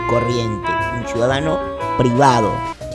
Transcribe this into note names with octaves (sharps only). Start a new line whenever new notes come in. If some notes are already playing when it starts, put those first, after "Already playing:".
Already playing: F4
E4
C#4
C#4
E4
E4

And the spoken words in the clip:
corriente, un ciudadano privado.